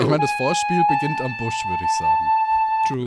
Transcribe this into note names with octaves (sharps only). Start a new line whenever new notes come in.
G#5
A5